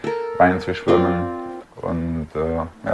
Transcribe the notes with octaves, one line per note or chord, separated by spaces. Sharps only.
A4 A#4
C4 F4 D5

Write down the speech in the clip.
reinzuschwimmen, Und äh, ja,